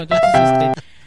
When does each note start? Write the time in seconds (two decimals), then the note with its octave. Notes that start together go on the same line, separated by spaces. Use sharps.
0.11 E5
0.23 F5
0.34 C3 E5 G5